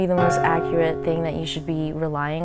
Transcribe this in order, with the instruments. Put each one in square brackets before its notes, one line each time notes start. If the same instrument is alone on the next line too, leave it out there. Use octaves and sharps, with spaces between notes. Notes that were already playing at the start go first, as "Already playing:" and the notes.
[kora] C#3 F#4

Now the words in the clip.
be the most accurate thing that you should be relying